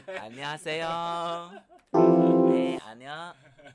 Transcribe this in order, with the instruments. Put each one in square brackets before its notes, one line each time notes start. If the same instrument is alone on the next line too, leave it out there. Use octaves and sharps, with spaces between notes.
[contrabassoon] E3 [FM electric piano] F3 G4 [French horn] C4 [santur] E4 F4 A4